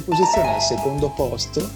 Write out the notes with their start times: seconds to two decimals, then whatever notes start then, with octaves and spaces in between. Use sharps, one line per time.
0.12 A5
0.23 A#5
0.33 E5
0.44 G#5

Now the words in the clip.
posiziona al secondo posto